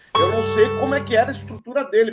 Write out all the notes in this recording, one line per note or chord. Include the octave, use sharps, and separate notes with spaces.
C#2 G2 G#3 A4 C#6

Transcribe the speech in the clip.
eu não sei como é que era a estrutura dele.